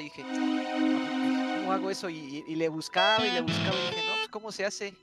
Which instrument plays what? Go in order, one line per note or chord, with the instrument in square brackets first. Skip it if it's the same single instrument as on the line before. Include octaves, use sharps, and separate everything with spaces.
[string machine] C4 D#4 F#5
[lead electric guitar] E5
B3 F#5
G#2 E3
F#4 C5
A4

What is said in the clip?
Y dije, ¿a poco- eh, ¿cómo hago eso? Y, y- y le buscaba y le buscaba y dije, no, pues ¿cómo se hace?